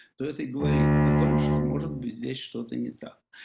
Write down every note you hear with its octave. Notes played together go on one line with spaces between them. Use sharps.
D2